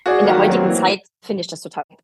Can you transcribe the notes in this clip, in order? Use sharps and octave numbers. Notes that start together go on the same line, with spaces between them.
F#4 G#4 D5
D#3 F#3 G3 A#3
F#3 A#3 C4
E3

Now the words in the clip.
in der heutigen Zeit finde ich das total